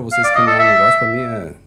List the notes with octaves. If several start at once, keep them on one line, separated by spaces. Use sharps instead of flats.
F5
D5
D#5
A4
E5